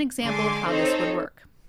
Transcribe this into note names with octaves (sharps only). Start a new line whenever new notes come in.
D3 G#3 G#5 C6 D6
C4 D#4 A4 C5 C#5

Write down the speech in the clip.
example of how this would work.